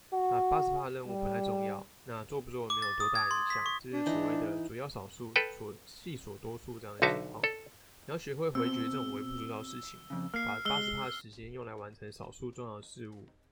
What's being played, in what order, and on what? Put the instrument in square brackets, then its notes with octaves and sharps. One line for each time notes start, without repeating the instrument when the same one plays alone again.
[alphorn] F#4
G3
[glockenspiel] D6
A6
D#6
G#6
C6
B6
C#6
[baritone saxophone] D4
[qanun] E3 D#4
[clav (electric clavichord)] A4 B4 G5
B1 D3 D#4 F#4 E5 A5
A4
[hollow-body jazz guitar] B2 C4 [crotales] E6
[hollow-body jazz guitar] F2 C#3
[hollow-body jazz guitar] A#3 [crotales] F6 C7
[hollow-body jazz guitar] G#3 [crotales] E6 G7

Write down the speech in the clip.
那八十趴任务不太重要，那做不做没有多大影响，这就是所谓的主要少数所细所多数这样的情况。你要学会回绝这种微不足道的事情，把八十趴的时间用来完成少数重要的事物。